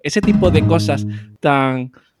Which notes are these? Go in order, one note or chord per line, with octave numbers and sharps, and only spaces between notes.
G#3
D3
G2
G#2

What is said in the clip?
Ese tipo de cosas tan.